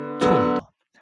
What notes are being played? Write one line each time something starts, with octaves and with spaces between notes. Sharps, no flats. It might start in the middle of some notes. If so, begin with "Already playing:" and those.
Already playing: D3 B3
D3 F#3 B3